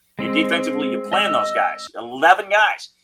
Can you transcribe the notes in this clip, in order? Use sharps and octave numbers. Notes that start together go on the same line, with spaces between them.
G#3 C4
D#5 E6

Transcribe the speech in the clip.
You defensively you're playing those guys, eleven guys.